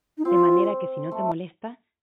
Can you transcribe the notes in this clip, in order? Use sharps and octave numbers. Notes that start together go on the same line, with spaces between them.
D#4
C4 F4
A3